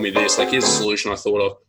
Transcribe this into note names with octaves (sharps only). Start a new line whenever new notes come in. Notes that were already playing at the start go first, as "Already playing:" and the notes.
B3 D4 G#4 C5 C#5
C4 F#4 G#4
D3 F#3 A3 B3 C4 G#4